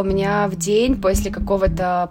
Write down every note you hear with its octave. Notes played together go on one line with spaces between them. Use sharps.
E3
G3
G#3
G3
E3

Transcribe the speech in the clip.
у меня в день после какого-то